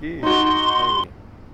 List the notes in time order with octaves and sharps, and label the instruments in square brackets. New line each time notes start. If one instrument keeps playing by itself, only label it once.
[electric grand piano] D#4 F#4 [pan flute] C6